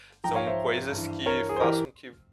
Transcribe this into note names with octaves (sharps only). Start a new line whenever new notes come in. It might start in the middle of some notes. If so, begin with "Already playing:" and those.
G#2 F3 G5 A#5
C#5 F5
C5 E5
G2 E3
A#4 C#5
G#4
C5
E3 G4 A#4